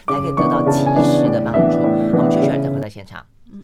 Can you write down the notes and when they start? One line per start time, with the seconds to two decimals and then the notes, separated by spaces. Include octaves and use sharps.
0.08 C#3 D6
0.37 E3 B3 D4 C#6
0.66 C#3 A5
0.86 G#5
0.96 E3 B3 D4
1.25 A2 D5
1.54 E3 B3 D4 E5
1.84 A2
2.13 E3 B3 D4
2.42 C#3